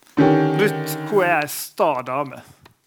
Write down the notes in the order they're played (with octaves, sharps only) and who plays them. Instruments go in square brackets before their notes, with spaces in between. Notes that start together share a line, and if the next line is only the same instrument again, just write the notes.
[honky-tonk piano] D3 D#3 C#4 G4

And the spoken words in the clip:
Ruth hun er ei sta dame.